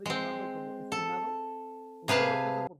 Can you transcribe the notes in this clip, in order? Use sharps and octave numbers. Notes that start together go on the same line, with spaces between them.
G#3 C4
A4
C3 G#4 B4 F5 A5